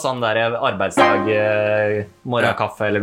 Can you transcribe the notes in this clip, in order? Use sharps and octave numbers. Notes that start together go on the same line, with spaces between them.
C#4 F4 C#5 D#5 G5 C6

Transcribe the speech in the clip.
sånn der arbeidsdag, eh, morgenkaffe eller